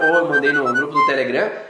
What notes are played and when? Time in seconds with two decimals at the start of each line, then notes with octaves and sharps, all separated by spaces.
0.01 G6
0.12 F#6
0.32 G6
0.46 G6
0.53 F#6
0.65 E6
0.74 F#6
0.95 C6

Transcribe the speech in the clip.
ou eu mandei no grupo do Telegram,